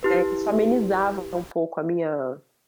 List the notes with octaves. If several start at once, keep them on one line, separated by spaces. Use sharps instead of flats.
E4 G4 B4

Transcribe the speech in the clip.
É, isso amenizava um pouco a minha,